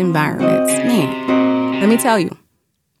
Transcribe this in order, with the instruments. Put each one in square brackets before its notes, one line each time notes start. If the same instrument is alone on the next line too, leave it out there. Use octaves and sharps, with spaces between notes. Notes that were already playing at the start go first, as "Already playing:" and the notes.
Already playing: [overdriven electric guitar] F3 [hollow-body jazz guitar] C4 F4
[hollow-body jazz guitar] C4 F#4 C5 D#5
[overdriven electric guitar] C#3
C3
[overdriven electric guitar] A#2 [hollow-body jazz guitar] C4 F#4 C5 D#5
[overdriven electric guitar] C3